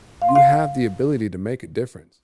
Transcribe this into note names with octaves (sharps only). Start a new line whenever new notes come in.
F5
C6
F5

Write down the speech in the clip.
you have the ability to make a difference.